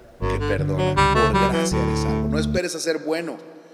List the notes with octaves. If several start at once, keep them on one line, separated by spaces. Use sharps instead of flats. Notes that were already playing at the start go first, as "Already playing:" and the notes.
G1 F#2
D3
D3
F#3
C#2 G3
A3
F#3 G3
E3
D2 A2
A3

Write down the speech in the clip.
que perdona. Por gracia eres salvo. No esperes a ser bueno,